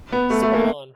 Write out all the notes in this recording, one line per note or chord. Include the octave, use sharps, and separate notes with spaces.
B3
A3
A3
A#3